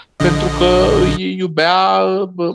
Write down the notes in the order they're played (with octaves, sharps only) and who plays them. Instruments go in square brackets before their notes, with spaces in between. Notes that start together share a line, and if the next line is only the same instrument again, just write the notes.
[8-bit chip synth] A#1 D3 D#5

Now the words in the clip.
pentru că îi iubea